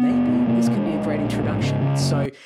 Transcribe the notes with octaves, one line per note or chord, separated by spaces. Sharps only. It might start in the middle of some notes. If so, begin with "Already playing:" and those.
Already playing: B3
F#1
B2
B2 A#3
B2
G#3
B1
A#1
A#1
G#2
C#3
C#3
F#1